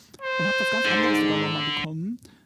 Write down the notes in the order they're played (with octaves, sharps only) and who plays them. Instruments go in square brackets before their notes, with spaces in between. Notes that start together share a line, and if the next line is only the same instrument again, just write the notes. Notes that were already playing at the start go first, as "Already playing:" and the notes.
[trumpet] C5
[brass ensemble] G#2 [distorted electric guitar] D3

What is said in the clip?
Und habe was ganz anderes sogar nochmal bekommen.